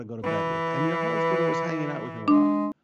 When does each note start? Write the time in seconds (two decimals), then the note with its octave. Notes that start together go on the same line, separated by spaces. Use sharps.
0.24 E3 B4
2.28 G#3 D4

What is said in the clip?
to go to bed with, and your husband was hanging out with him a lot.